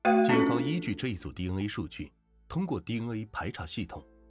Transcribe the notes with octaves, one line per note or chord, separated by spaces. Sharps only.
A3 F#4 B4 F5 G5
C#4 D4 F4 A4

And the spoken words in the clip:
警方依据这一组 DNA 数据，通过 DNA 排查系统，